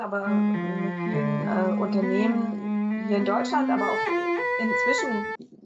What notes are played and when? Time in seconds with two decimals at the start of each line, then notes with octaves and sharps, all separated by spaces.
0.24 G#3
0.54 F3
1.14 D3
1.43 G#3
2.03 B3
2.31 G#3
2.61 G#3
2.91 A3
3.20 B3
3.50 C4
3.80 A4
4.09 F4
4.39 B4
4.69 B4
4.98 A4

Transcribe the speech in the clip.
aber mit vielen äh, Unternehmen hier in Deutschland, aber auch inzwischen